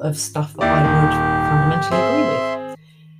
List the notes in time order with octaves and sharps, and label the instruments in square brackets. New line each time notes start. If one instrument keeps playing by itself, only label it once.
[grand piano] D#2 E4 D5 [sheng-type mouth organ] G4
[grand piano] D#1 D#3
[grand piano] C4 G#4 [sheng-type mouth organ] E5 C6